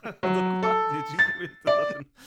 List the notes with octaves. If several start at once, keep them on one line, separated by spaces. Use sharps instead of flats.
F#3
A4
A6
D5